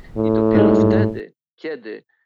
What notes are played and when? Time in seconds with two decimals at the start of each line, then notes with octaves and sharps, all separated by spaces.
0.18 A2
0.55 G#2 G3 G#3